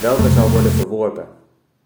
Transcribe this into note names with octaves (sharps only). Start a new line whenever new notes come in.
F2 C3 A3
A#3
A3